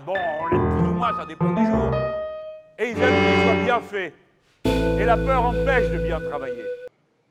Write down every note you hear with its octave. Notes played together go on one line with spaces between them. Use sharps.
A6
B5
E1
F3
D#6
F3
A3
C2
D#5
F#2 D3 F#3 G3
A1 C4 E4 A4 B4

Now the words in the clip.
Bon, on l'aime plus ou moins, ça dépend des jours. Et ils aiment qu'il soit bien fait. Et la peur empêche de bien travailler.